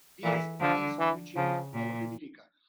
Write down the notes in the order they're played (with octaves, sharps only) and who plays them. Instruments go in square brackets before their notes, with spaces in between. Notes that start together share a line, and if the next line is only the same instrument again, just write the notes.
[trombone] A#2 [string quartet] E3
[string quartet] D3 [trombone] F3
[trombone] E3
[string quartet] C#3 [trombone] F3
[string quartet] A#2